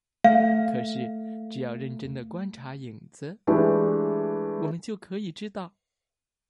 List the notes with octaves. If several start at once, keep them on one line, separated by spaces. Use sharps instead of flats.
A3 F5
E3 G#3 A3 D4 G4 B4